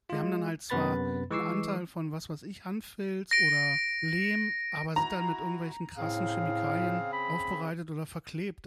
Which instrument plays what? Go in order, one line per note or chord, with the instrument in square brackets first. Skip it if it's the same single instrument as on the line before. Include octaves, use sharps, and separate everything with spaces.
[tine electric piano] G#3 F4
F#2 C3 B3 B4 B5 A6
E3 G#3 C#6 D6 E6 C7
[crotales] A#6 D7
[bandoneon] E4 F#4 [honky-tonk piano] A#5
[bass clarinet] A2 [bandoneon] C#3 C4 G#4 [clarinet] F5
[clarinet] B5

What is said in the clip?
Die haben dann halt zwar einen Anteil von was weiß ich, Handfilz oder Lehm, aber sind dann mit irgendwelchen krassen Chemikalien aufbereitet oder verklebt.